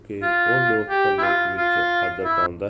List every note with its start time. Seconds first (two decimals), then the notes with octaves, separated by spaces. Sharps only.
0.22 F4
0.90 G4
1.18 E4
1.23 F4
1.57 F4
2.24 E4